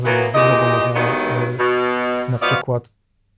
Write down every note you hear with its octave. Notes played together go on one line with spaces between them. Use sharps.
E3 F#3 A#3 B3
E2 A#2 G4 D#5
G2 D#3 F#3 G#3 B3
B2
F3 B3 F#4 D5 D#5 F5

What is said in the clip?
zrobić dużo, bo można na przykład